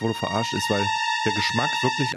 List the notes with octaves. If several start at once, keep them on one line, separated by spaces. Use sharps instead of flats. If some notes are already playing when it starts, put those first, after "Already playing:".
Already playing: A#5
A5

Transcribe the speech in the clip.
wurde verarscht, ist, weil der Geschmack wirklich